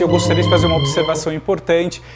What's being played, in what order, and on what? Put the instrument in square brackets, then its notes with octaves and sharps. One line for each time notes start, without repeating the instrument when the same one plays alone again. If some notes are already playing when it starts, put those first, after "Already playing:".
Already playing: [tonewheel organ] F3
G#2 B5
G#2 B5
F3 C6
E2
C#3
D#3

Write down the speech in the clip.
Eu gostaria de fazer uma observação importante.